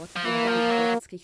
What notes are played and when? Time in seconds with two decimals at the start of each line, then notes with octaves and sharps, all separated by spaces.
0.16 F3
0.25 E3 A#3
0.47 F3
0.70 F#3